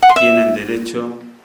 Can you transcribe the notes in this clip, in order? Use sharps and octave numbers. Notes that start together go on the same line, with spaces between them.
F#5
C6
E5